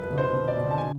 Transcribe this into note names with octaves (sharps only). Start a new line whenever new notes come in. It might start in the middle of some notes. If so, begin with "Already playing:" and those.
Already playing: C2 F2 B4
B2
C5
B2
D5
B2
A5
G#5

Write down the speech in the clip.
que está ouvindo em casa, não